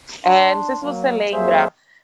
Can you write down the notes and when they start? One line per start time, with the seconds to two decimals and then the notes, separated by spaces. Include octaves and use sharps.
0.25 D4 C6
0.82 F#3 A#3
1.32 F2 F#3 A#3 G#4 C5 E5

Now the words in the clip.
É, não sei se você lembra,